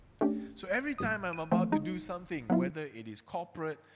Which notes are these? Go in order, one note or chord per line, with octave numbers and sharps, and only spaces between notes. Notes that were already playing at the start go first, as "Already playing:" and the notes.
A3 C#4 D4 G4
A#1 G2 D#6
D#7
E3 F3 A3 C4
G#3 D#4
F#3 B3 E4 F4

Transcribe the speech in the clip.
So every time I'm about to do something, whether it is corporate,